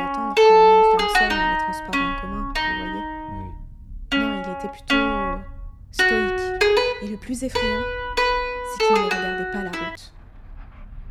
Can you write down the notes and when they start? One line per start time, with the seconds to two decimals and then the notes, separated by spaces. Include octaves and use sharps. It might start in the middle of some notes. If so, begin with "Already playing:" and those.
Already playing: C#4
0.37 A4
0.99 G#4
1.15 F#4
1.30 D#4
1.93 C#4
2.55 D#4
4.12 C#4
4.90 C#4
5.99 F#4
6.61 G#4
6.77 B4
7.55 B4
8.17 B4
8.80 A4
8.95 G#4
9.11 F#4
9.73 E4